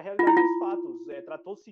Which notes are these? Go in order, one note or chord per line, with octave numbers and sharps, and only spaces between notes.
F4
E4
F4